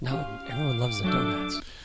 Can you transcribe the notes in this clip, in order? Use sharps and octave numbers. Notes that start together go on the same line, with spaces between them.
C#4 F4 G4 F5
G5 D6
F#3 A3 D4 A4 E5 C#6 G6